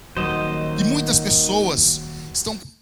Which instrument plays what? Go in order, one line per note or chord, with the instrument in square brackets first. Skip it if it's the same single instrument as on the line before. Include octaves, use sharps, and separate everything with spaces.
[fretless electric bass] D#1 [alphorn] D#3 [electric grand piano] F#3 E7 [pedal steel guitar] C5 D#5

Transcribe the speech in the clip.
E muitas pessoas estão,